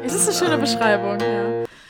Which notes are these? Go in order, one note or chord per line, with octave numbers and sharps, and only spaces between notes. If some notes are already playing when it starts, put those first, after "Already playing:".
Already playing: A#2
F3
A#3
A#2
A#2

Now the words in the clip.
Es ist eine schöne Ähm, Beschreibung, ja.